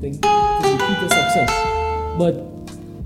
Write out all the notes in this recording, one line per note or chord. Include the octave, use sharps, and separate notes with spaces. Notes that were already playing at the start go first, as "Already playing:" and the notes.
G#4
G4
B4
F5
A4